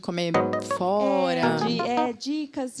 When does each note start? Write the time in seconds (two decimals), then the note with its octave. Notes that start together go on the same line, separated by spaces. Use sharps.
0.34 G#2 F#3 B3 D#5
0.53 D#5
0.71 C#5
1.43 B2 A#4
1.46 A#3
1.61 G#4
1.79 F4
1.97 D#4